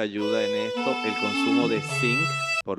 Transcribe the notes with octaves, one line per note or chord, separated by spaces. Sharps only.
B4
B3 A4
C#4
C#4
E3
D3
C#3 E5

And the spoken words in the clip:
ayuda en esto. El consumo de zinc, por